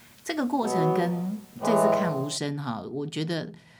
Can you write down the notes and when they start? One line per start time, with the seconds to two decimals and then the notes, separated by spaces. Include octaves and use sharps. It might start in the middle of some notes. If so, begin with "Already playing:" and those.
0.61 B2 F#3 B3
1.60 A2 E3 G#3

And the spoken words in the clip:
这个过程跟这次看无声哈，我觉得